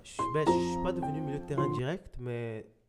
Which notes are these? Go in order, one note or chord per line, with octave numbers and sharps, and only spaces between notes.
C6
F2 F3 C4 A#5
G5
D3 F3 C6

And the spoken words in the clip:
Je ben, je suis pas devenu milieu de terrain direct, mais